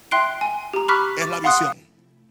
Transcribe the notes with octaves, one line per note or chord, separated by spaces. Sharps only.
E5 G5 C6 F#6 C7 D7
G#5
G4 A#5
B5 C#6 D6 F6 F#6 B6
D6 A6
F5 F#5 C6 D#6 F#6